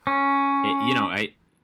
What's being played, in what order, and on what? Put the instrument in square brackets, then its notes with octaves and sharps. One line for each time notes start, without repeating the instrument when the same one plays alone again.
[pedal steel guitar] C#4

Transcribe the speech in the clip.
it, you know, I,